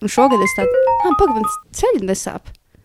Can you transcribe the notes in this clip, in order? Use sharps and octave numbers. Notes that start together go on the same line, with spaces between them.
G#5
C6
C7
B4
C5
A#5
G#5
D#6
A5
D#6